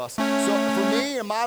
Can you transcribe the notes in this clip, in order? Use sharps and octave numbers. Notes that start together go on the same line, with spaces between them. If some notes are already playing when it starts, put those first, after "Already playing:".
A3 C#4 C#5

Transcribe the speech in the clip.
us. So for me in my